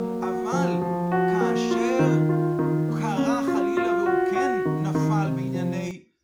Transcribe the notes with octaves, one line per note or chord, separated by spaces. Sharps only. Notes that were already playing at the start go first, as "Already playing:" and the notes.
Already playing: F#3 A#3
F#4
F3
F3
F#4
A#3
F4
D#3
F4
D#3
A#3
C#4
F4
F4
F#4
F#4
D#3
D#3
C3
F3